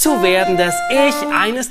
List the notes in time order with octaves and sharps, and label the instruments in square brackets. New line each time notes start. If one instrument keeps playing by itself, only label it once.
[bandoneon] F4
F5
F5
D4
E6